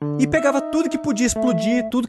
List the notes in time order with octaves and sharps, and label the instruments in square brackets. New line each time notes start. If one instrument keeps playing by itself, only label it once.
[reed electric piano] D3
[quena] D#4 [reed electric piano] E5
[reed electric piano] A3 [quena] E5